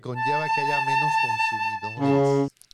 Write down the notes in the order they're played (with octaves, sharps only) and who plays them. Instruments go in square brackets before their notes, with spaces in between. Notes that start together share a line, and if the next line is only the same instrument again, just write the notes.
[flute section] A5
[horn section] C#3